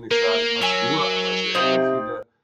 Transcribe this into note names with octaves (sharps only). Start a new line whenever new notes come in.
A#3 A#4
F#3 C#5 E5 G#5
C3 D#4 F4 C5 G5